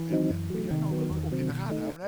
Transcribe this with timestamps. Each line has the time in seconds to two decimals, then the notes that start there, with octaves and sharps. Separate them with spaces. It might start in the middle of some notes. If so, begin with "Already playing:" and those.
Already playing: E3
0.10 D#3 F#3 C4 D#4
0.30 F#2
0.50 F#3 A3
0.70 C3 D#3
0.91 F#3 B3
1.10 E2
1.31 C3 F#3 C4
1.50 B2
1.70 A3 D#4